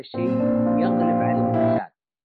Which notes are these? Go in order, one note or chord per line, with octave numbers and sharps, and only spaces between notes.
A#2 C4
A#2 D4
F3 F4
G4
F3
F4
A#2 G4
F4
A#2
E4